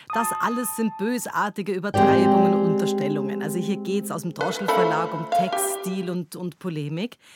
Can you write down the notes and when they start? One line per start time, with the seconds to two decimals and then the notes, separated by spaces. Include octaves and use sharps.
0.10 A5 D#6
1.94 G#3 C4 G4 D5 G5
4.41 B4
4.68 F3 A3 B5
5.32 F5
5.52 G4